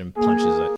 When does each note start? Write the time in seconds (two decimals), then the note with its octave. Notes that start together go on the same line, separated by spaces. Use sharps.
0.16 A#3 G#4